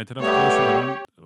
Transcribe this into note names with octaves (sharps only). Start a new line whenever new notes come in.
G3 A3 B3 G4 C#5